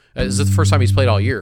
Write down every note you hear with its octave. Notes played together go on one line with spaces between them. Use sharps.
G2